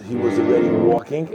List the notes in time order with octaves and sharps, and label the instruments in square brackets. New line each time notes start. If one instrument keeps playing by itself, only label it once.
[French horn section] G2 [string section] D#3 A#3 D4
[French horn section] F2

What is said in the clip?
he was already walking